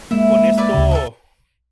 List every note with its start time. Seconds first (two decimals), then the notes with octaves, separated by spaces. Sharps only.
0.11 G#3 A#3 E4
0.58 E4 B4 D5
0.74 D2 C#3
0.91 A4 A#4 D#5